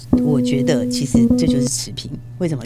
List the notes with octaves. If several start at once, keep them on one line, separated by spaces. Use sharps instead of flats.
B3
A#3
B3
B3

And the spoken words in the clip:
我觉得其实这就是持平，为什么？